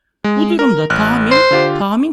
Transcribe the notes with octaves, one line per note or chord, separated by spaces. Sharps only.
G#3
A#4
A1 F6 F#6
C5
D3 F4 G4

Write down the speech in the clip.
Bu durumda tahmin, tahmin